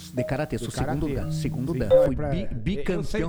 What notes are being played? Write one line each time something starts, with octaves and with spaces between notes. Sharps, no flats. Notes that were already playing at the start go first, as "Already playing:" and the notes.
Already playing: F2 D3 F3
D#5
F2 D#3
C5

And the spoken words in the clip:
de karatê, sou karatê. segundo dan. Segundo Sim, dan. não, é Fui pra- bi- sei, bicampeão.